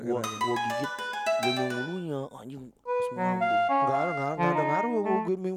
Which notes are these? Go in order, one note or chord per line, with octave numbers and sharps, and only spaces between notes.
D#6
B5
G#5
D5
B4
B4
G#5
E5
G5
D5
B4
B4
F#3
F5
C#4
F5
F3
D#4
A3